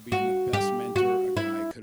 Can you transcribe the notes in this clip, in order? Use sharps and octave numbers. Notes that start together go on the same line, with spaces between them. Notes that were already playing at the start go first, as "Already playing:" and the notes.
F#4
G4
F#4
E4